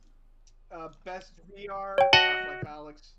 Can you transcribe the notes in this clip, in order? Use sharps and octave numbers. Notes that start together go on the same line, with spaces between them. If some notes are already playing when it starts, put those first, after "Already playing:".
C#5 G5
F#4 D#5 F#5 A5